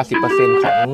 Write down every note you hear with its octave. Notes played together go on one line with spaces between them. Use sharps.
E4
G4
E2 F5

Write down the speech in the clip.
90%ของ